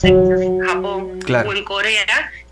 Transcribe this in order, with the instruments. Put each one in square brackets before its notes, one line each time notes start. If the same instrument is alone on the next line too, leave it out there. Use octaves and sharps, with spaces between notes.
[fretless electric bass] F#3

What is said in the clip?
sé, quizás en Japón o en Corea,